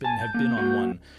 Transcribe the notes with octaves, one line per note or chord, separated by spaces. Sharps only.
G#5 A5
G6
A#3
A#3 F#4